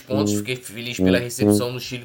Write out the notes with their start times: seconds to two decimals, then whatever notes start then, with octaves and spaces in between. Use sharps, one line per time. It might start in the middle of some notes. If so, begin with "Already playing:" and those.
0.12 G#2
0.99 F#2
1.41 G#2